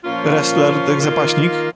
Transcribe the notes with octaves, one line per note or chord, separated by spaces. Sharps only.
A#2 F3 A#3 C#4 F4
D#3 A#3 F4